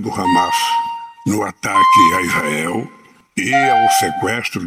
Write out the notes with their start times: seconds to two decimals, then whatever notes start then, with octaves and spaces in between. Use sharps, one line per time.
0.25 A#5
1.74 C6
3.52 F5
3.63 G5